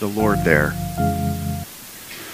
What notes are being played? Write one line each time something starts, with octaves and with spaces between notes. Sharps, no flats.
A1 G2 D3 F3 F5
F2 C#3 E3 G#3 F5